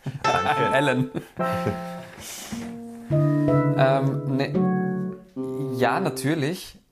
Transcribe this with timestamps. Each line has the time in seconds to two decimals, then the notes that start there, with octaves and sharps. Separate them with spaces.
0.24 A4
1.39 F3 C5 E5 G5 A#5 E6
2.52 A#3
3.10 D3 E4 D#5
3.48 C#3 B4 E5
4.54 F#3 A3 F#4 C#5
5.37 C3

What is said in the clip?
I'm I'm. Alan. Ähm, ne, ja, natürlich.